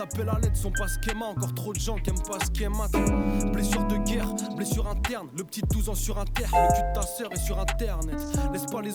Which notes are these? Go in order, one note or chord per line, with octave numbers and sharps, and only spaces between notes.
F#2
G6
B2
G3 G#3 B3 D4 E4 G#4
G#4 C5 F5 A5
E5
D4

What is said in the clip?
appels à l'aide sont pas schéma, encore trop de gens qui aiment pas ce. Blessure de guerre, blessure interne. Le petit 12 ans sur inter, le cul de ta sœur est sur internet. Laisse pas les